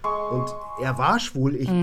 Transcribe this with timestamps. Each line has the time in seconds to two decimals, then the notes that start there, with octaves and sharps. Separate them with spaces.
0.04 G#3 C6 C#6